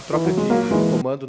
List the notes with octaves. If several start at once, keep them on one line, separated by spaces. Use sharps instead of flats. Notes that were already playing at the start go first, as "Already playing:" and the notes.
E3
F#3
G#3
F#3 A#3
E3 G#3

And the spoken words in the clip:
troca de, de comando